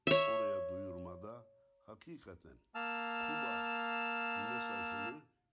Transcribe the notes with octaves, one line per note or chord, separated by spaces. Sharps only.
C#5 E5
A#3 A5 E6 F6